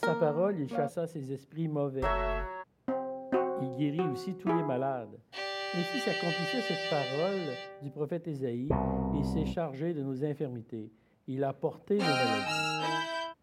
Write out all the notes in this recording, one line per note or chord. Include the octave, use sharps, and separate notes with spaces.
A#3 A#4
A#3 C#5 F5
F#1 F#3 A3 F#4 C#5 E5
C4
C4 F#4
F#4
E4 G#4
G4 D5
C2 B2
C4 D#5 G5 F6
D#3 G#5 E6 F6
E4 G6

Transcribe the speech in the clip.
sa parole, il chassa ses esprits mauvais. Il guérit aussi tous les malades. Ainsi s'accomplissait cette parole du prophète Ésaïe et s'est chargé de nos infirmités. Il a porté nos maladies.